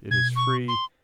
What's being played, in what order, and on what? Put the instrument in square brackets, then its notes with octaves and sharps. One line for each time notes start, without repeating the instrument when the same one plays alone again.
[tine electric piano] B2 [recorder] G#6
[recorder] C#6
C6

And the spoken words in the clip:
It is free.